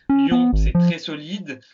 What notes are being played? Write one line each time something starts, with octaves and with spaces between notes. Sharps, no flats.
C#4
B3
G#1
F3